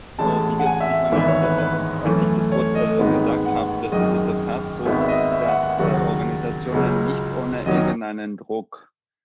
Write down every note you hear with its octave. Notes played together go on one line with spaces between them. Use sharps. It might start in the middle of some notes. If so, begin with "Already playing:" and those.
A1 A2 G#3 C#4 A5
F#5
G#5
E5
G#1 G#2 E3 B3 E5
C#5
B4
B4
F#2 E3 A3 C#4
C#5
D#5
G#1 G#2 D#3 G#3 B3
F#5
G#1 F#2 D#3 G#3 D#5
G#1 G#2 D#3 G#3 B3 E5
E5
D#5
E5
F#5
F#5
D#2 C#3 F#3 F#5
C#2 C#3 F#3
F#2 D#3 F#3 C#4 D#5